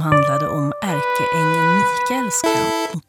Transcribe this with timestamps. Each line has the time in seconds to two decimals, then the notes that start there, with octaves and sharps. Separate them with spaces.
0.12 D5
0.91 B4
2.44 E4 A4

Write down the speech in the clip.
handlade om ärkeängeln Mikaels kamp mot